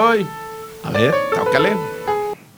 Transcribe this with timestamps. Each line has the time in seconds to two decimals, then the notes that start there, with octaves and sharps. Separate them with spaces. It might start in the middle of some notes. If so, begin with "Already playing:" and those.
Already playing: A4
0.94 D5
1.12 C#5
1.32 A4
1.46 B4
1.59 A4
2.07 G#4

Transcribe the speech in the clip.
hoy. A ver, Tócale.